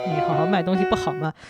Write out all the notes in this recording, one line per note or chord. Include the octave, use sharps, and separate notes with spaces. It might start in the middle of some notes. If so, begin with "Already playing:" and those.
Already playing: B2
F4
F#4
F#4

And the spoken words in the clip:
你好好卖东西不好吗？